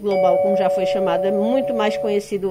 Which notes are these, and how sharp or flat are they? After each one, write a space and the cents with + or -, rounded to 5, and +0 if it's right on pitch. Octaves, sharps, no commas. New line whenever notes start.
C#5 +40 F#5 +0